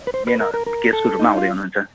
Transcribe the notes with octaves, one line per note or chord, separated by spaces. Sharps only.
B4
C5
B4
A#4
A#4
A#4
A4
D#4
F4